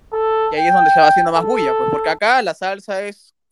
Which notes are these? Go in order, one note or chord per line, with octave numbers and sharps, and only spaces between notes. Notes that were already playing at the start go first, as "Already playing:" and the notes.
A4
G5
A4